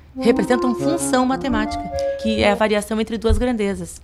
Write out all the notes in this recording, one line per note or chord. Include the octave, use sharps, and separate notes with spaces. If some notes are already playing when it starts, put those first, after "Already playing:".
C4
D#4
F4
C#3
C#4
B3
F3
D4
F5
C#5
C#5
A#3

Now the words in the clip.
representam função matemática, que é a variação entre duas grandezas.